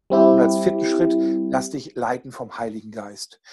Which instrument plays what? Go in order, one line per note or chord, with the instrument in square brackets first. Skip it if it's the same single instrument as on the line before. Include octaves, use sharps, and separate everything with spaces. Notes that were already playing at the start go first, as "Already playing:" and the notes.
[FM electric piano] G3 C4 E4 G4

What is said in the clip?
Und als vierten Schritt, lass dich leiten vom Heiligen Geist.